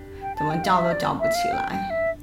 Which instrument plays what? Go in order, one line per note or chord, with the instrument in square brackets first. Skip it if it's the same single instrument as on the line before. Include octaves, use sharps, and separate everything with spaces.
[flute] G5
A5
G5
F5
E5
D5
E5
F5
G5
G5
E5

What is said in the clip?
怎么叫都叫不起来。